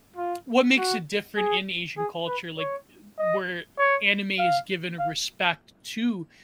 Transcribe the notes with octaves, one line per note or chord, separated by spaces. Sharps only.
F4
F#4
G#4
G#4
B4
C#5
D#5
C#5
F5
F5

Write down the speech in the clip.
what makes it different in asian culture like where anime is given a respect to